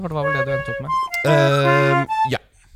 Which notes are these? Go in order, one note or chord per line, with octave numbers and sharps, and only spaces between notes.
C#5
C#5
C6
F5
E4
E6
F4
A5